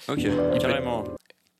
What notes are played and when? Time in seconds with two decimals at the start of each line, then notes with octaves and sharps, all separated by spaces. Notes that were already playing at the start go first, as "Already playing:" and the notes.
0.16 E2 B2 B3 D4
0.28 B4
0.39 D5
0.50 C5